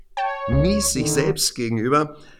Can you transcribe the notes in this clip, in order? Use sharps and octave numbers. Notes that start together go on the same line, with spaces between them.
C#5 G5 A5
C#2
D3 D#3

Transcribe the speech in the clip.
Mies sich selbst gegenüber,